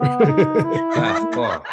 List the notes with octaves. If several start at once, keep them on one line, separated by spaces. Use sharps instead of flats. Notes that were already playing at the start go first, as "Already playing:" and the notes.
Already playing: B3
D#4
E4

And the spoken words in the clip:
By far.